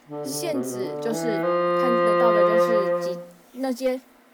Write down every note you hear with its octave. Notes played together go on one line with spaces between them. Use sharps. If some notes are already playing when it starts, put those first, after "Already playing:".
D3
C3
D3
B2
C3
B2
D3
E3
F3